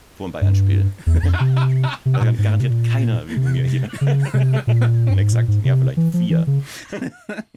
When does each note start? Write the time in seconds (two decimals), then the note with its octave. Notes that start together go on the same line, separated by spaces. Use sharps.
0.42 G2
1.07 E2
1.23 F2
1.40 C3
2.06 C3
2.21 A#2
2.38 G#2
2.60 C3
2.70 A#2
3.37 C3
4.01 C#3
4.34 C3
4.67 A#2
5.10 G2
5.21 G#2
5.33 A#2
5.48 G#2
5.65 C3
5.97 E3
6.14 F3
6.30 E3
6.47 C#3